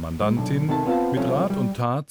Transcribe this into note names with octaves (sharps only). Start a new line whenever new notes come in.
G#3
B1 D3
C#2 C3 D#3 A3 A#4 A5
B3 C4 F4 B4 C5 A5
C3 F3 G3 A3 C4 C#4
G3